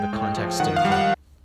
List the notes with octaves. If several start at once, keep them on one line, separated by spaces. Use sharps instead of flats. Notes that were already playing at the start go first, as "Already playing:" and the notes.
Already playing: G#3 G5
A2
F3
D#3 F#5
F5
G3
F#5